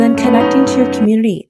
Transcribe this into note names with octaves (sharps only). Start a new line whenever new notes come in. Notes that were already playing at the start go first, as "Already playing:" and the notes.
Already playing: C#3 C#4
F#2 A3
B3
C#4
F#2 D#4
F#2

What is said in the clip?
then connecting to your community